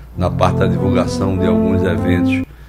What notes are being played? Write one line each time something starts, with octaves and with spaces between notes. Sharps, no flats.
F2 C3 F3
A3
B3
B3
G2 A3
C4